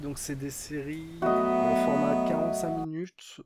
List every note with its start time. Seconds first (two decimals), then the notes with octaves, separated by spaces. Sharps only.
1.22 F#3 A3 B3 F#4 D#5 E5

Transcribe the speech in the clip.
donc c'est des séries en format 45 minutes,